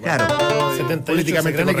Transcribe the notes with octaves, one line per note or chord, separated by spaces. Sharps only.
E4
D4
F4
A3
F4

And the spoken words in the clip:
Claro. No, no, no, de- 78 políticamente es el gran correcto.